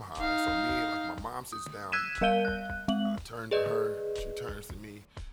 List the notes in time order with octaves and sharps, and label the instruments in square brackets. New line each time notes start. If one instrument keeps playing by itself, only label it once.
[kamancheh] D#4 F5
[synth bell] D#6
E6 F#6 G#6 B6 D#7 E7
G3 A#4 F5 G6 D#7 G7
F#6
G#3 F#7
[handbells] G#4 B4 D5 D#5